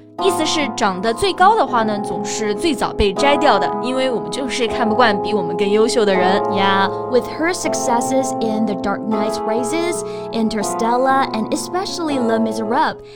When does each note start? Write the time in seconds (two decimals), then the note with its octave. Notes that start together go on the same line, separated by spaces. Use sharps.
0.18 F3 B3 F4
1.67 B2 G#3 C4
3.16 G#3 B3 E4 G#4
4.65 C3 G#3 B3 F4
6.14 A2 F3 G#3
7.63 C3 F3 A3 C4
9.11 A3 E4 G#4 B4
10.61 F3 B3 F4 B4
12.08 A2 E3 A3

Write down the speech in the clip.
意思是长得最高的话呢，总是最早被摘掉的，因为我们就是看不惯比我们更优秀的人。Yeah, with her successes in The Dark Knight Rises, Interstellar, and especially Les Miserables,